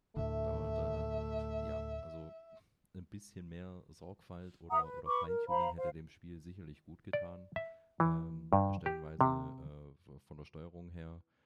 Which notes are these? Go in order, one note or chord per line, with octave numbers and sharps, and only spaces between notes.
D2 A2 D3 A3 E5
E5 F#5 A#5 D#6
B4
B4 B5 C#6 D6
A#4
C5 F5 A#5 B5
C5 F5
D5
E5
E3
G2
G4
C3